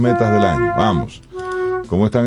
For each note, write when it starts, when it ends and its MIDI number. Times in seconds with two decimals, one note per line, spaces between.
0.03 1.00 65
1.32 1.80 66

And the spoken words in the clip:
metas del año? Vamos. ¿Cómo están